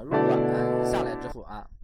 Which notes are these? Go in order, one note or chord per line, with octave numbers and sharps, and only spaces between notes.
B2 D3 A3 E4 A4 D5